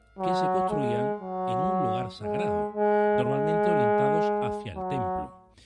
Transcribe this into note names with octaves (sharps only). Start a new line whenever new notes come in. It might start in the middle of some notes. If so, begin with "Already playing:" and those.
F#3
G#3
F#3
G#3
G#3
G#3
F#3